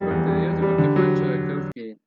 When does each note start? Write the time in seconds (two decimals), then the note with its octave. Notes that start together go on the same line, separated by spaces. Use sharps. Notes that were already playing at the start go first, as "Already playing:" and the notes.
Already playing: F1 G3
0.11 E2
0.28 G3
0.45 G3
0.62 G3
0.78 D3
0.96 F#3